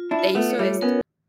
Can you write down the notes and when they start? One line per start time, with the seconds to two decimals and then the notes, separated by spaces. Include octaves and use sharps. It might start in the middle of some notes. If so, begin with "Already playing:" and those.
Already playing: F4
0.11 D4 E4
0.19 F4
0.35 A3 B3
0.50 C#5
0.59 G3 A3
0.81 B3 C#4 A#4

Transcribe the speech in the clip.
te hizo esto,